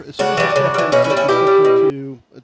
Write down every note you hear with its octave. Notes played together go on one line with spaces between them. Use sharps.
C#3 D4 F#4
E3 G3
C#3
G3
E3
B2 C#4 E4
C#4 E4
G3
C#4 E4
B2 E4 G4
G3
B2